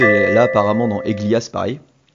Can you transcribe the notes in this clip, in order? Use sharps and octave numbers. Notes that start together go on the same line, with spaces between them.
C5 E5 D6 G#6 A6 B6